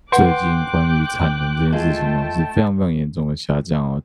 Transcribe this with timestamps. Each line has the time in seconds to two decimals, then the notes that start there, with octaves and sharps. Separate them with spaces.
0.12 B4 F#5 G5 C6 D6 F#6
1.72 G#3 A3 F4 G5 A5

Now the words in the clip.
最近关于产能这件事情呢，是非常非常严重的下降哦。